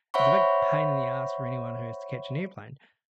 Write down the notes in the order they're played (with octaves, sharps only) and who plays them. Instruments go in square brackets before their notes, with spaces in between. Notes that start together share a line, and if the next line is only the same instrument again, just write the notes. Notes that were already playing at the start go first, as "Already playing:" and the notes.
[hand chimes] C5 C#5 E5 F#5 B5 C#6